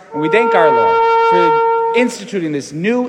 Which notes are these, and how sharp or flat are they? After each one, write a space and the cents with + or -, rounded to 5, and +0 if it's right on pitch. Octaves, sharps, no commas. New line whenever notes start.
A#4 -30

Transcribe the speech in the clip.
And we thank our Lord for instituting this new